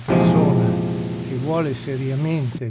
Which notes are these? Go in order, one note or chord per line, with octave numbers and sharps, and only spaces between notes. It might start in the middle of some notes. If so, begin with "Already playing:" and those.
A#1 E2 C3 F3 G#3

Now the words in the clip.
persona che vuole seriamente